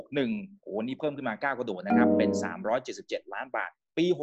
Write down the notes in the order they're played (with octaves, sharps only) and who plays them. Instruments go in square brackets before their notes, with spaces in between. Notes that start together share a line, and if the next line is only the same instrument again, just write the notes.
[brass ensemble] G2 G#3 D#4 [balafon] A#3